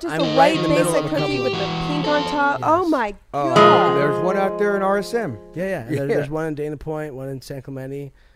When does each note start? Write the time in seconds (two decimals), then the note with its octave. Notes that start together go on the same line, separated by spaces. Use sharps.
0.21 C5 D#5
0.54 D#3
1.19 G4
1.53 E3 F#4
2.04 C4 A4
3.56 F3 G#3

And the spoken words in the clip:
just I'm a right white in the middle basic of a couple cookie of with the them. pink on top. Oh my Oh, god! there's one out there in RSM. Yeah, yeah. And there- Yeah. There's one in Dana Point, one in San Clemente.